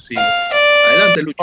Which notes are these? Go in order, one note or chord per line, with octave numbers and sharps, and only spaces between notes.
F5
D5